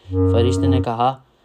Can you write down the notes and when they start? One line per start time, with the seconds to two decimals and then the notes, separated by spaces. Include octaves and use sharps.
0.07 F#2
0.60 F#2